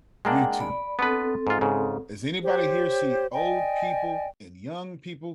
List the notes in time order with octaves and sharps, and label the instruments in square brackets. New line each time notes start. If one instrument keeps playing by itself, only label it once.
[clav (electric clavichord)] G#3 A#3 D4 [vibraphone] F#5 G5
[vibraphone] D5 B5
[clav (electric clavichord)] B3 D4 B4 [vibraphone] C4 A4
[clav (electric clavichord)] G#2 F4
G#2 C#3
[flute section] G4 C5 C#5
D5 D#5 G5 G#5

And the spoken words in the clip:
YouTube. Does anybody here see old people and young people?